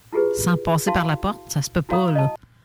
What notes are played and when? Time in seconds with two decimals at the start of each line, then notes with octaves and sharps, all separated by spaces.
0.13 E4 F4 G4 G#4 B4
0.87 E4 F#4 F5 A5 C6
1.89 E4 F#4 C#5 F5 A#5 D#6
2.15 D#5 A5